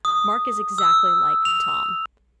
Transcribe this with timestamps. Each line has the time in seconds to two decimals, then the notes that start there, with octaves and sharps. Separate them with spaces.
0.05 D#6
0.78 E6
1.45 F7